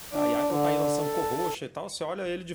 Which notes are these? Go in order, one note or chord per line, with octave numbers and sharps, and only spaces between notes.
D4
D3
A4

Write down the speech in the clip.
Ah, e a Apple tá aí lançando cor roxa e tal, você olha ele de